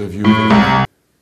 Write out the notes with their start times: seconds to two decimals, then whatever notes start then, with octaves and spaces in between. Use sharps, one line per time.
0.24 A2
0.50 C2